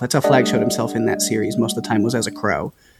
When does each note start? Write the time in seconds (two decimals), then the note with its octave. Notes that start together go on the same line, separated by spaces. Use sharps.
0.24 G3 A3 D4 D#5 F#5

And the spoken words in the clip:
That's how Flagg showed himself in that series. Most of the time was as a crow,